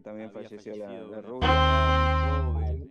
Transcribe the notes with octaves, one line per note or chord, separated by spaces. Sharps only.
D#2 C4